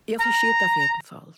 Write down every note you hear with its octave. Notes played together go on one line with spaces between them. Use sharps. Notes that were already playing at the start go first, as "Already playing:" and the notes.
A#5